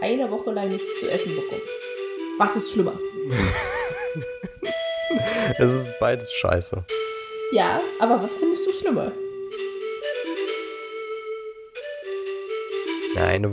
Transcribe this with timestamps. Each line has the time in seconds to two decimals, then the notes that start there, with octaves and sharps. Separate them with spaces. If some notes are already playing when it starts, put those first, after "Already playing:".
Already playing: G4
0.61 G4
0.70 A4
0.78 G4
0.86 A4
0.95 G4
1.03 A4
1.11 G4
1.18 A4
1.27 G4
1.50 A4
1.66 B4
1.80 B4
1.96 G4
2.18 E4
2.41 G4
3.30 B4
4.65 E5
5.54 D5
5.69 D5
5.84 B4
6.89 A4
7.78 G4
8.68 G4
9.51 A4
9.58 G4
9.80 A4
10.02 D5
10.14 B4
10.25 E4
10.36 G4
10.47 A4
11.75 B4
11.82 D5
12.04 G4
12.26 G4
12.48 A4
12.71 G4
12.87 E4
13.01 G4
13.09 E4
13.16 G4